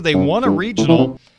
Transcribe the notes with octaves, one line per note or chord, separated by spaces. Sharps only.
F#2
G2
A2
E3
C3